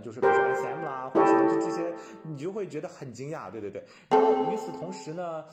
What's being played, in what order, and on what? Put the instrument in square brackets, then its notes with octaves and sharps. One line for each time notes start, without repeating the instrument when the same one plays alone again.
[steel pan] G4 A#4 C5
E4 G4 A4 C#5 D#5
[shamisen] C4 A4